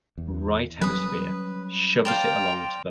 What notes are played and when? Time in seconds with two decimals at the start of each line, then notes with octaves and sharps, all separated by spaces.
0.18 E2
0.81 F#3 G3 C#4 B4 D#6
2.05 C5 D5 F5 G5 A#5